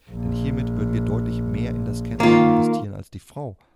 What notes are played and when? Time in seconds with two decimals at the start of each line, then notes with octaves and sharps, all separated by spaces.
0.10 A#1
2.20 D#3 A#3 F4